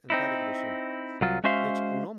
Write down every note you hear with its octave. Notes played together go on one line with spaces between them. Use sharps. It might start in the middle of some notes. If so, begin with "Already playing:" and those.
C4 D#4 E4
C2 F#3 F4
G#3 C#4 F#4 C5 E5 F5